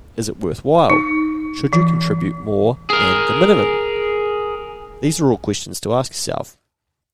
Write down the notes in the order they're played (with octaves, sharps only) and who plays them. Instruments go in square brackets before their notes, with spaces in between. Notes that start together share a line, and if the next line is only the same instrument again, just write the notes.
[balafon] D#4
E3
[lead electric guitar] G#4 A#4